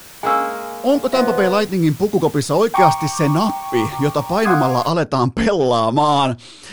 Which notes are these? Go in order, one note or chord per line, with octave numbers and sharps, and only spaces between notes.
G#3 A#3 C#4 G#5 E6
C3 F3 B3 E5
G5 A#5 C#6 D6
F5 F#5 C6 D6 D#6 G#6